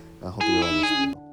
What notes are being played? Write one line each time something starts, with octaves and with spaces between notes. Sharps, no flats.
E4 G#4
E4
D#4
G#4
D#4
C#4